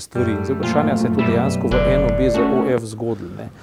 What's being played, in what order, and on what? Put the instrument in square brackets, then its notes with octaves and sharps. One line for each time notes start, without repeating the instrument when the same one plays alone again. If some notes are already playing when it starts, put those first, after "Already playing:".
[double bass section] F#2 A3 [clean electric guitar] G3
[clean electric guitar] A#2 F3 [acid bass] F4
[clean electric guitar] B1 B4 E5 [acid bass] G3
[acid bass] F#1 [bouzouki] D3
[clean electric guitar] A3 [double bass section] C#4 [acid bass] F#4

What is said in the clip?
stvari. Zdaj vprašanje, se je to dejansko v NOB za OF zgodilo.